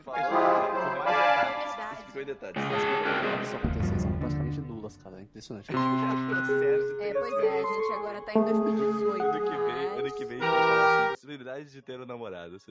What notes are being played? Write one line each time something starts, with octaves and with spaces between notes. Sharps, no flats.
F5 G#5
F3 G#3 E4 F4 G4 G#4
F#3 E4 C5
D5 F5 G#5 A5 B5 D6
C#3 G#3
G#4 C#5 A5
G#2 D3 C4 F#4 A#4
G2 C3 G#3
F#1 D#2 A#3
G2 F3
D3
C3 C6
F#6
G#4
C#5
D#6
A4
C6
C#6
G#4
A3 G#4
F#5
E3 G4 A#4